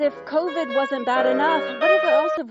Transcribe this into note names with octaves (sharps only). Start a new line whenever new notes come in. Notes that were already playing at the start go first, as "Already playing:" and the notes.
Already playing: E2 C#3 G3
B4
C#5
C#5
G2 D#3 G3 D#5
C#5
D#5
D#5